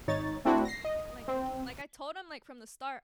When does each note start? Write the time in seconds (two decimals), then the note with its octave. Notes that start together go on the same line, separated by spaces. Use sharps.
0.08 G#1 D#4 C#5 A6
0.45 A3 C4 D4 E4 F#4
0.65 A#6 C7
0.85 D#5
1.28 C4